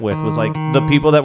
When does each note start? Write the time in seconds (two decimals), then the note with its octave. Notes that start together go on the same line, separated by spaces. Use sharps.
0.12 D#3
0.55 D#3